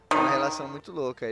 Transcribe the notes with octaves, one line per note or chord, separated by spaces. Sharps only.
D#3